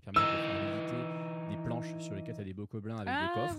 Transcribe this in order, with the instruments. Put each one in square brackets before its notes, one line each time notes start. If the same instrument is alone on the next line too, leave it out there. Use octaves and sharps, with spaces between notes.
[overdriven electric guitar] E3 D#4 [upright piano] E6